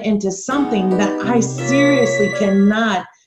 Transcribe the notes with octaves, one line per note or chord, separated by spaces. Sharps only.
G#3 B3 D#4
D#4 G4 B4 D5
C3
A#3 F4 C#5 E5 B6
D5 F6 G#6